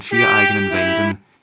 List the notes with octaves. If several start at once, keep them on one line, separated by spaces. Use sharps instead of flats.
G4
E4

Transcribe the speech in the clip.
vier eigenen Wänden